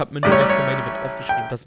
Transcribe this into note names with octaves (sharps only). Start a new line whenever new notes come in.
A1 A2 G3 D5
C#5
D5
C#5
G5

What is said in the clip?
habe mir nur was zum Main Event aufgeschrieben, das